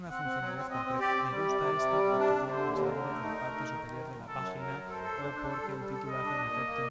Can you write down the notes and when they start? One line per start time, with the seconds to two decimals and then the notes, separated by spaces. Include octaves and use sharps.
0.10 C4 F#5
0.25 C4
0.40 F#3
0.56 C4
0.70 C4 D#5
0.85 C4
0.99 G4 D5
1.14 C4
1.30 G3 D5
1.44 C3
1.59 C3
1.74 C3
1.90 G3
2.04 C3
2.19 D4
2.35 C3
2.50 D3 C5
2.65 D#2
2.79 D3 A#4
2.94 D3
3.09 A3
3.24 D#4
3.39 A3
3.54 D#4
3.69 D#3
3.84 D#3
3.99 F#2
4.13 F#2
4.28 F#2 A4
4.44 F#3
4.58 F#3 A#4
4.73 F#2
4.88 A4 C5
5.03 A4
5.18 D4
5.33 D4
5.48 A4
5.62 G3
5.78 G3
5.92 A4
6.07 G3 D#5
6.23 D4
6.38 A#2
6.53 A#3
6.67 A#3